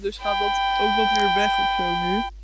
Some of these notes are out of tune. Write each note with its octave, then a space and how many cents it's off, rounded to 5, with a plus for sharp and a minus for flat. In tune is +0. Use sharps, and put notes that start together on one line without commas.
G5 +0 B5 +20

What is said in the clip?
Dus gaat dat ook wat meer weg of zo nu.